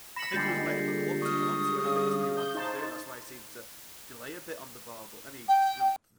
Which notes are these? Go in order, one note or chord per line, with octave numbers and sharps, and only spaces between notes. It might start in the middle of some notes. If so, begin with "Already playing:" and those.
B5 A#6 C#7 E7
A#1 D3 G3 G#3 G6 A6 C7
C#6 D#6 F6
C#3
G6
D#4 C5 A5
G5